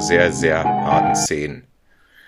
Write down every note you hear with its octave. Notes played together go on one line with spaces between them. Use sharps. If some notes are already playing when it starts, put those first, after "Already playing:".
Already playing: D#3 G#3 F#5 G#5
C3
C3
G#3 F#5 G#5
G5 A5
D#3 G5 A5
F5 G5